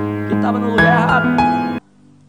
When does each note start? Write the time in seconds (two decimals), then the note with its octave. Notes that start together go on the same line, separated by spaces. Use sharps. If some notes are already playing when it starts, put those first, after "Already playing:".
Already playing: G#2 G#3
0.32 G#2
0.78 E3 G#6
1.09 F6
1.24 B3
1.38 G#5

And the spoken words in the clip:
que estava no lugar errado.